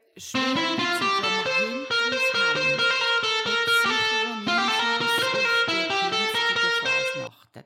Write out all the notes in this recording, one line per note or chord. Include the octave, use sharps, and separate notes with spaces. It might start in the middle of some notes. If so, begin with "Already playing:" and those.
C4
E4
F4
G4
A4
C5
A#4
C5
A#4
C5
A#4
C5
A#4
A4
A#4
A#4
G4
A4
F4
G4
A4
A#4
A#4
A#4
C5
C5
A#4
E4
G4
A4
A#4
A#4
C5